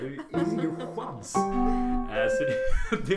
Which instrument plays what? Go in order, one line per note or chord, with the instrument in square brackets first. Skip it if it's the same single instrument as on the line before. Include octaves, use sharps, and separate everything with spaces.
[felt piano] E3 F4
G3 G5 C#6
[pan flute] B3
C5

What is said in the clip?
Det är ingen chans. Eh, så det, det